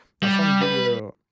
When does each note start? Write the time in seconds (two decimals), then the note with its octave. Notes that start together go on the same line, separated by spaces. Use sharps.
0.23 G3
0.62 B4